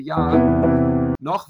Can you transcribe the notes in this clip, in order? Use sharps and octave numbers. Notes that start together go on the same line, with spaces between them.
E2
C3 E3 B3 E4
E2
C3 E3 B3 E4